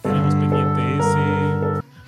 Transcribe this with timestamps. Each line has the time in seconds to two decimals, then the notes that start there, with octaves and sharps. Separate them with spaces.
0.05 G2 D3 A4
0.52 A4
0.99 G2 D3 A#4
1.30 A#4
1.62 A4